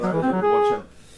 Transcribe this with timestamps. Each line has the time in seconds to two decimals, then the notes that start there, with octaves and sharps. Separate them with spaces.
0.03 F#3
0.13 E3
0.22 C4
0.32 F#3
0.42 G#4